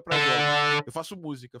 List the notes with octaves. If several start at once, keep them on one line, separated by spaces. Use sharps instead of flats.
D3 A4